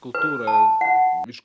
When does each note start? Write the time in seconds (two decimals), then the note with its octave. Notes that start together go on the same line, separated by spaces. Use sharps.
0.15 B4
0.47 A5
0.81 F#5